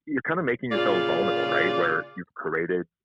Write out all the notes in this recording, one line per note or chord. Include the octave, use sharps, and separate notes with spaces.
A#2 C#3 F4 G#4 D5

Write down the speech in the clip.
You're kind of making yourself vulnerable, right? Where you've created